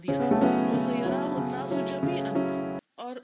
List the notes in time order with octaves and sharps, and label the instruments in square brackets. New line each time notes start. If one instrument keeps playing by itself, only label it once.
[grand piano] C#3 [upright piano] C#4
[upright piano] B3
A3
[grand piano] F#3 C#4 E4 [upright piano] B3
[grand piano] C#3
F#3 C#4 E4
C#3
F#3 C#4 E4
C#3
F#3 C#4 E4